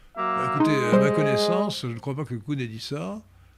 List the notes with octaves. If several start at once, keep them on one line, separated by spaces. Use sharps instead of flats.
F#3 A#3 E5
G#3 D#4
G3 C5